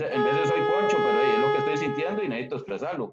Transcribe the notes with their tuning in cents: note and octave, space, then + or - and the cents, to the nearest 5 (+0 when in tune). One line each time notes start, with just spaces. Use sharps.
G#4 +20